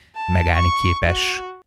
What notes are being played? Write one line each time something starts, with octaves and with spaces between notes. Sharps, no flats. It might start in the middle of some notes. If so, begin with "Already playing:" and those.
A5
C#6
F#4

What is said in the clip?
megállni képes